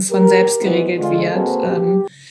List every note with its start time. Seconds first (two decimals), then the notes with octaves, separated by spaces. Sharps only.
0.10 G4 A#4
0.60 E3 F3 G#3 B3
0.98 D3 G#3 F4
1.33 A#3 C4 F#4 G#4 A4 B4
1.68 G4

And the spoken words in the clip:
von selbst geregelt wird. Ähm,